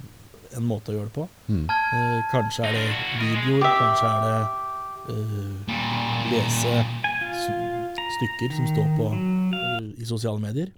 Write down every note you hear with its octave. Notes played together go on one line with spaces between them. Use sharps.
A5 F6 G#6
D#4 F#4
D4 A#4
E4 F#4
A#4 D#5
G#3
G4 E5
A#2 G3
G#5
F4
A#5
D#3
F#3
F5